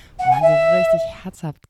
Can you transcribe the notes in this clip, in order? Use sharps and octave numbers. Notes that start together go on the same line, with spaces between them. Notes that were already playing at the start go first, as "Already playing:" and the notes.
F#5
G#5
E5